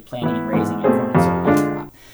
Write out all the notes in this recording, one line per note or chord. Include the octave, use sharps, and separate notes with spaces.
E3 B3 E4
G#2 E3 B3
B2 A3 C4 G#4 C5
F2 C3 F3
D3 G#3 D4 F4